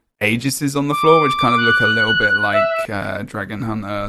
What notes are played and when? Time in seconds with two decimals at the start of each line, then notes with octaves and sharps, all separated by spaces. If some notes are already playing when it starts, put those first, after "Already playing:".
0.91 D6
1.57 F#6
2.53 E5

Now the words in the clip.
Aegises on the floor, which kind of look a little bit like uh, Dragon Hunter